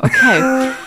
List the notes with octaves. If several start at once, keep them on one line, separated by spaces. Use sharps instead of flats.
C4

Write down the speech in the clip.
Okay.